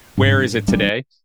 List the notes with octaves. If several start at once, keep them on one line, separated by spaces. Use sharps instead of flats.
G#2 G3 D4
G3 D4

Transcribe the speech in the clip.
Where is it today?